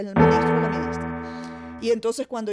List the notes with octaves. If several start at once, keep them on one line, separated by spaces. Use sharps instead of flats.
E2 A4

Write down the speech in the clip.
es el ministro o la ministra. Y entonces cuando